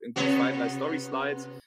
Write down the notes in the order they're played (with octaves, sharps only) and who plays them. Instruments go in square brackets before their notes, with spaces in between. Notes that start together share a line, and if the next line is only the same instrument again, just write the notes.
[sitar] C3 B3 F#4